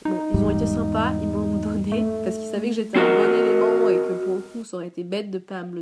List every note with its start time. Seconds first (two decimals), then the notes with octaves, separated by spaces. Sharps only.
0.05 D#4
0.34 E2 G#2 G3
1.92 A3
2.96 C4 F#4 A#4 D#5